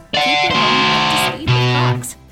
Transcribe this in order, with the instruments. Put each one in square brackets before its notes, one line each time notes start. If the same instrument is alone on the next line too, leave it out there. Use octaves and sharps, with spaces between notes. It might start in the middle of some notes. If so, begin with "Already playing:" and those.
[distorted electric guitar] D5 F#5
F#4 C5
B2